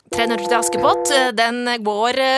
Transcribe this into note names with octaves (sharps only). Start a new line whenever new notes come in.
F4 B4 F5 A5
F4 B4 F5 A5
F4 B4 F5 A5
F4 B4 F5 A5